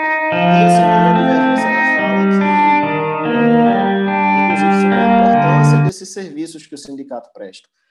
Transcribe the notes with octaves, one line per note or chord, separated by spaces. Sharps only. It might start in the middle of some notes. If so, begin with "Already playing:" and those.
Already playing: D#4
F3
A3
C4
D#4
G3
D4
D#3
A#3
G3
D4
G3
A#3
D3